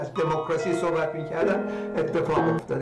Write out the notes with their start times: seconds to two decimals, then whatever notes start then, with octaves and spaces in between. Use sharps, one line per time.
0.16 B5 C#6 D#6
0.59 A#4 E5 F5
1.41 G#3 B3 A#4 D5
2.37 E3 A#3 C#6 G6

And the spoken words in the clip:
دموکراسی صحبت می‌کردن اتفاق افتاد.